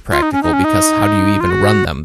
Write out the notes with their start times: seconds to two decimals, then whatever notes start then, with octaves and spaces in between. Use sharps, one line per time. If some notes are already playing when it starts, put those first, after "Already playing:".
0.12 F4
0.22 D#4
0.32 C#4
0.43 D#4
0.53 C#4
0.64 D#4
1.40 F4
1.50 F#4